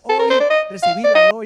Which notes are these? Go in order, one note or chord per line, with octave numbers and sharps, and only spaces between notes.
A4
A#4
C5
D5
D#5
F5
D5
D#5